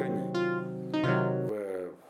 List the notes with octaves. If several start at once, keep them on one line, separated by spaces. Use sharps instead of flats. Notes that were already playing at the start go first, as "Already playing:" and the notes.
Already playing: C3 D#3 F#3 C4
F4
D#4
C3 D#3 F#3 F4